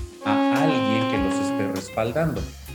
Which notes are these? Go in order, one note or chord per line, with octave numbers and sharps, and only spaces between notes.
C#4
C4
C#4